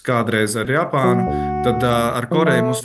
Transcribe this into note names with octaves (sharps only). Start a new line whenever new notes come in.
F#3 F#4
D2
F3
A3